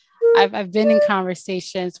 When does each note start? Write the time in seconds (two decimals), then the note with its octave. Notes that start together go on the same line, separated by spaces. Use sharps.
0.22 A#4
0.84 D5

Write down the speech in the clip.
I've I've been in conversations